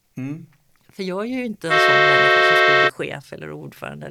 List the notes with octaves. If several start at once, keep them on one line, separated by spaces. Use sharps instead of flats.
F#4 A4 C5 D#5 F5